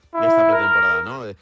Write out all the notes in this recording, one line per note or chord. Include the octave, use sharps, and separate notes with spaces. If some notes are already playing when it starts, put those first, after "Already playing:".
E4
A#4